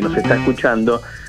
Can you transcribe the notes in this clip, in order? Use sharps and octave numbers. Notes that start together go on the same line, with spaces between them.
E3
F#3
C3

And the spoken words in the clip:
nos está escuchando,